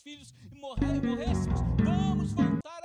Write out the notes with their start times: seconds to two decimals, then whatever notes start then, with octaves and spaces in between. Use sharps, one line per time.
0.77 G1 C#4
1.03 A#3
1.27 C#2 F#2 F#3
1.47 A#1 E2
1.78 D2 G#2 G3 A3
2.39 E3 G#3 A#3 C#4